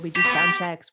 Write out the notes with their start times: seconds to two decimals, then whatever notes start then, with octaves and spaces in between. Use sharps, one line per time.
0.16 G4
0.25 B3
0.34 G4